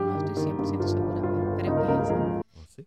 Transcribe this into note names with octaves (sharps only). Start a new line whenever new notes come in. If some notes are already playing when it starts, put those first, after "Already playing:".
Already playing: G2 G4
D#3
D#3
G2
G1 F4
G1
G1 F4
G1
C#2 D#4
A#4
C#2 A#4
G#4
F3 G#4